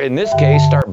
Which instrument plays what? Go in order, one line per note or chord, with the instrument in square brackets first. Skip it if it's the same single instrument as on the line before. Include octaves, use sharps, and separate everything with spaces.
[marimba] E5
G2 D3 G5
A5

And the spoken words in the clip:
in this case, start